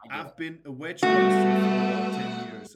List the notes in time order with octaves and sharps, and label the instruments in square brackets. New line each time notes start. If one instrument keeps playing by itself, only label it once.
[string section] G3 A3 B3 [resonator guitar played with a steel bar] F#4